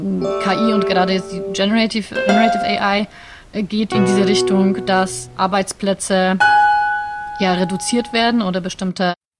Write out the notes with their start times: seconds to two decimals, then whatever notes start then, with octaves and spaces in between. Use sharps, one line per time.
0.21 A3 G4 D5
2.15 C5
2.29 F5
3.92 B2 F#4
6.40 G#5 F#6